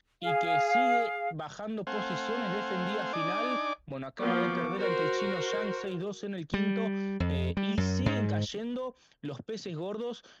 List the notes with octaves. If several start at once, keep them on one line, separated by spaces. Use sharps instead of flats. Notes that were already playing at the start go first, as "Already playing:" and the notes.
G#4 F5
A3 C4 C5 F5 F#5 G#5
D4 D#4 D5 G#5 D6
F3 A#3 B3 F#4 C#6 D6
F#4 A#4 C5
G3
F2
G3
F#2
G#2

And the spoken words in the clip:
y que sigue bajando posiciones, defendía final, bueno, acaba de perder ante el chino Yang 6-2 en el quinto eh, y siguen cayendo los peces gordos